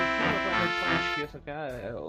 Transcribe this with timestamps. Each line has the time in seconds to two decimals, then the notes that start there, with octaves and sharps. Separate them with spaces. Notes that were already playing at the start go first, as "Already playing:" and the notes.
Already playing: C4 E4
0.18 E2 D3 F3
0.51 A2 F3 F4 A4
0.85 F2 C3 E3